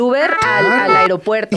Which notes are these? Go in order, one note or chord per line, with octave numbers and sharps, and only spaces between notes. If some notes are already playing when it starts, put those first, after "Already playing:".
C#4
E4
A4
B4
A4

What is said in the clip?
Uber al, Claro. al aeropuerto.